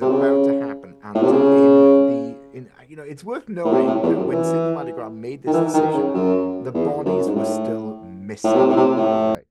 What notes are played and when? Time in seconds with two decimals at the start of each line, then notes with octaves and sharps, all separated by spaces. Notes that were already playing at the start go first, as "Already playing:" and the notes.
0.01 C3
0.09 C#3
1.15 A2
1.23 C3
1.30 C#3
3.65 A2
3.73 C3
3.87 A2
4.03 E2
4.18 F#2
4.32 E3
5.47 D#3
5.54 E3
5.74 D#3
5.94 C#3
6.14 F#2
6.74 E2
7.05 F#2
7.26 G#2
7.36 A2
8.44 A2
8.56 C3
8.69 A2
8.76 C3
8.96 A2